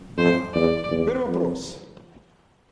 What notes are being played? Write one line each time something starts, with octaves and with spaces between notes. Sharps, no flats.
F2 C5
E2 D5
E2
F2